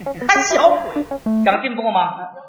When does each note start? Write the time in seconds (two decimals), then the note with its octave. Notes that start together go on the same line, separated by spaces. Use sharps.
0.06 C#4
0.21 B3
0.36 C#4
0.51 E4
0.66 D4
0.96 D4
1.11 C#4
1.26 A3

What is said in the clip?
还小鬼，想进步吗？